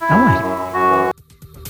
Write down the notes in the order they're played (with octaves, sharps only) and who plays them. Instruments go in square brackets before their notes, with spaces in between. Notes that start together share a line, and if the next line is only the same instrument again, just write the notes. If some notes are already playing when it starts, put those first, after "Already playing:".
Already playing: [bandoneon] E4
F#2
F#2
F#2
F#2
F#2 F#4
E3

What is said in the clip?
Vamos arriba.